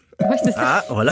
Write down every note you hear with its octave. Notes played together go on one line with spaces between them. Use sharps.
C#5 D#5 E5 F#5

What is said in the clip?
Ouais, c'est ça. Ah, voilà.